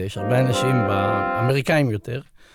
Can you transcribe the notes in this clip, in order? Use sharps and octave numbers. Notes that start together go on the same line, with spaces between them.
G2 F3 A#3 D#4
C4 F4
C4 F4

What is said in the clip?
יש הרבה אנשים, אמריקאים יותר,